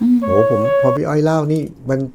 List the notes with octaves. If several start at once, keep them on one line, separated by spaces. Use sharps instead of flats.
C#5
C#5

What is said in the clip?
โหผมพอพี่อ้อยเล่านี่มัน